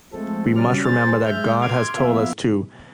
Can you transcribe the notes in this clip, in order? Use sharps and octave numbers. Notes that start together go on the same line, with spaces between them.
F3 G#3 A3 C4 A4
C#3 F#3 G3 C#4 D5 F6
G#4 C5 A6
G#3 E5 F6 G6
C6 D6 F6 G#6
F3 A#3 B3 F4 E5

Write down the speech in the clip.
We must remember that God has told us to,